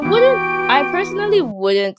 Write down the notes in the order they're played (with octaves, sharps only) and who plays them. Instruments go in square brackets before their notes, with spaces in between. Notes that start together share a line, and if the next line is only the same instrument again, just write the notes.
[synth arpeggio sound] E3 B3 [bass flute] F#4 [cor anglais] G4 [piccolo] D7